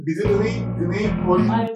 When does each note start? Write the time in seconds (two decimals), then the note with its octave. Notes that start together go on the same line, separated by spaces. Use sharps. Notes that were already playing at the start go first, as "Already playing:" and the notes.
0.25 A#1 F#3
1.04 E1 F3 G#3
1.37 A#2 G#3 A3